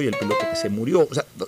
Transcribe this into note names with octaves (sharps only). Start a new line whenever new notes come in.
C#5
A#4
C5
E4